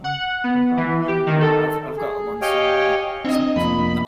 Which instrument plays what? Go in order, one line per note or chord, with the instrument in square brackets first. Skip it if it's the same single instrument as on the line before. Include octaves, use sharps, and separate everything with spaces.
[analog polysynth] F#5
B3
E3
G4
D#3
A4
[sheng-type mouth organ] G#4
G4 C#5 D#5 F5 G5 G#5
[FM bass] C4 [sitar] D4 D#5
[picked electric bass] F1 F3 A#3 [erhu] B5